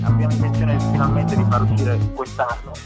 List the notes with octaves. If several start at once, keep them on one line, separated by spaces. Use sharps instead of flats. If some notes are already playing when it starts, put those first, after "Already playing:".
Already playing: A1
A2 B3
B3
A2 C#4
A1 C#4
D3
A1
E3
G#3
G#2 F#3
A3
G#2
C#4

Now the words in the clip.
abbiamo intenzione finalmente di far uscire quest'anno,